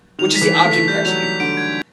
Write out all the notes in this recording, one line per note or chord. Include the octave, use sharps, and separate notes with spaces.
D#3 F7
B6
E3
B6
A3
B6
G3 G6
F#3 F7
B6
D3 D7
G#6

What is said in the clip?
which is the object you're executing it.